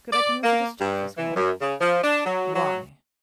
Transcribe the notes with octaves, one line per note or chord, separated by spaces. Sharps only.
D5
A#3
G2
E3
F#2
C#3
F3
D4
F#3
F#3